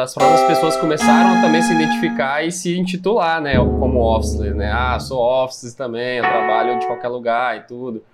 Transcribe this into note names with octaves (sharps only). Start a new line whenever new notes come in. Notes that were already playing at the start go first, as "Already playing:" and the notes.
C4 G4 E5
A#3 G#4 G#5
D2 G#2 B2
F#4 A4 B4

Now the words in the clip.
As próprias pessoas começaram a também se identificar e se intitular, né, como office, né? Ah, sou office também, eu trabalho de qualquer lugar e tudo.